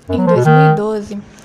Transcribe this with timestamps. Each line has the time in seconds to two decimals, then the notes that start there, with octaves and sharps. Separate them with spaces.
0.09 F#2
0.18 F#3
0.27 F3
0.36 B2
0.45 D#3